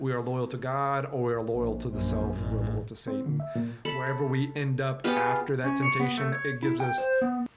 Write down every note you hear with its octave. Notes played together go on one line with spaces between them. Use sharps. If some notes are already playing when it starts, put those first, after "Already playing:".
A#1
A#1 F#2
A1
C4
D3
E5
A#2
A4 B5
B3 F4 G4 G#4
C#4
C#5
B3
A3
C#5
E4
G5
C5
B3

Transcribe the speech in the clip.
we are loyal to god or we are loyal to the self. We're mm-hmm. loyal to satan. Wherever we end up after that temptation it gives us